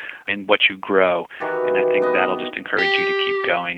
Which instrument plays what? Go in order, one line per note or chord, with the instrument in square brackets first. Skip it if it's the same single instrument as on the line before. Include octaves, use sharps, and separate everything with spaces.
[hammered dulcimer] D#3 E3 F#4 G4
B3 D#5
[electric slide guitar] G4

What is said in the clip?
in what you grow and I think that'll just encourage you to keep going.